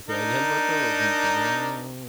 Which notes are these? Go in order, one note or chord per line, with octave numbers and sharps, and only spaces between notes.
D4 D#4 A#4